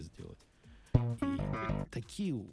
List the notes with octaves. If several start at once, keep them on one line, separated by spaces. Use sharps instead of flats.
A#2
C#4
G1
A2
G1